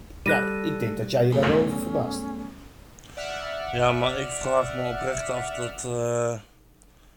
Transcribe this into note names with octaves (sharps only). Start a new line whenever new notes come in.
G3 A4 F#6 A#6 D#7
E2 A2 F#3 C#4
D5 E5 F#5 F6